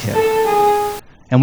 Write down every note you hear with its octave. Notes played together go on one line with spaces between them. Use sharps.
A4
G#4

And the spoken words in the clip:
him. And